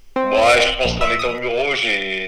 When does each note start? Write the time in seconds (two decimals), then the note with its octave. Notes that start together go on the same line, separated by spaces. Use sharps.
0.16 C4
0.85 A#1
1.01 E5
1.19 D#6